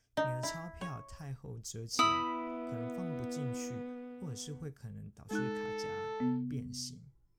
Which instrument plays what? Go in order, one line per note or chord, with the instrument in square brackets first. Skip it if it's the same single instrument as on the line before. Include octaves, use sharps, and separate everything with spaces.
[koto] D#4
E4
C#5
[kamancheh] B3 [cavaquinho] E4 B5 D#6
[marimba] G#3 D#4 F#6 [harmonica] A4
[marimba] C3 B3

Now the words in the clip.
你的钞票太厚折起来，可能放不进去。或者是会可能导致卡夹变形。